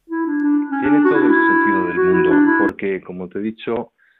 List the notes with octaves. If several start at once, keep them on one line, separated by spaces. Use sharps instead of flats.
E4
D4
D4
C#4
D4
F#4
E4
D4
E4
F#4
E4
E4
D4
E4